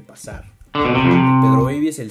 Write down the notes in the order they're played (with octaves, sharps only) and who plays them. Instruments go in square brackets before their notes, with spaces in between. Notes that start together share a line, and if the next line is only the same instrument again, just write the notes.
[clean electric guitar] D3
B2
C3
F2
C3